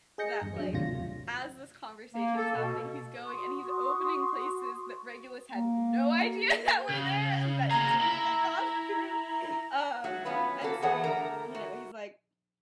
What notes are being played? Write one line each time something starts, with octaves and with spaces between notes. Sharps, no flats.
G#4 D#5 G6 A#6 C#7
E2 G2
F#3 D4
G#1 D#2 C3 A3 F4 A#6
A#3
A4
B2
F#4 C6 C#6 D#6
A#3
C#3
A#3 G#4 A#5
E4
F#3 A3 F#4
B3 C#4 F4 B4
A#3 F#4 A4
E2 G#4 F#5
D3 A3 A#4 A#5
F#4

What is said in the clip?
that like as this conversation is happening, he's going and he's opening places that Regulus had no idea that were there and that didn't get gone through. Um, and so, you know, he's like,